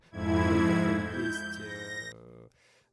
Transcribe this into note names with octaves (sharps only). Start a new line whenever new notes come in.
F2 G#2 E4 G#6
G6
A#6